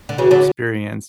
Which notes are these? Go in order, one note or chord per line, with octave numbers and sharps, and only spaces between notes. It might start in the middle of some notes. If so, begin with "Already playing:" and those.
D3
C#3 E3 F#4
D3 F#3